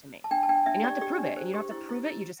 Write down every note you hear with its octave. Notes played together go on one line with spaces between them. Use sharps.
A5
D4 G5
A5
D4 G5
D4 E5
G4 D5
G4 D5
D4
C5
G4
E4
E4
E4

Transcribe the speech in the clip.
to me. And you have to prove it. And you don't have to prove it. You just